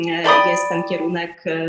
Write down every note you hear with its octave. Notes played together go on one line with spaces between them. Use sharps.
D5 G5 B5 D#6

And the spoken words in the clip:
jest ten kierunek,